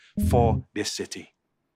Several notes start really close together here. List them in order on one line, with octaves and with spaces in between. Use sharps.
G#3 E2 G2 C3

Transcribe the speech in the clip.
for this city.